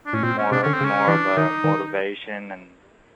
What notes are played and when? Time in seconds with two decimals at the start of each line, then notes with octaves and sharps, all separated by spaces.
0.06 D4
0.13 A2 C#4
0.23 A#2 C4
0.38 C#4
0.52 C3 D4
0.63 D3 C#4
0.74 C4
0.81 C#3
0.85 C#4
1.08 E3 D4
1.37 D#3 D#4
1.64 D#3